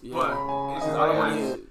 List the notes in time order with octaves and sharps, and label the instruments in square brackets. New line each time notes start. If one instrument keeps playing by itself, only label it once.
[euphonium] C#3 [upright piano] A#5
[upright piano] B5
G#5
[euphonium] D#3 [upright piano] D#5
[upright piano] D5
[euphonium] A2 [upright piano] C5